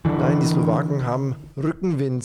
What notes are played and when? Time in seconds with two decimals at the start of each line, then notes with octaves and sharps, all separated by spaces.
0.05 D3 E3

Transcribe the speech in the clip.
Nein, die Slowaken haben Rückenwind.